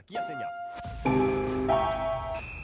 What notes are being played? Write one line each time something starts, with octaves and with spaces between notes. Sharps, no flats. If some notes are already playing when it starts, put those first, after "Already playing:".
F5
G#1 C3 G#5 A5 D7
E5 G5 G#5 A#5 C#6